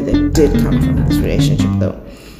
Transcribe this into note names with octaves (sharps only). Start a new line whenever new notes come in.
F1 D4
F1
C#3 A#3
D#2 B3
C4
F1
D4
F1
D3 C#4
G2 C4